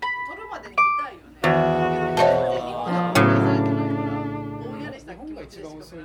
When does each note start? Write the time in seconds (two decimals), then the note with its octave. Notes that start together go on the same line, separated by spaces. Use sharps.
0.02 B5
0.78 D6
1.44 E2 D#3 F#4
2.17 B2 C4 F#4 C#5 E5 A5
2.86 F3
3.15 A2 C#3 F#3 B3
3.47 D4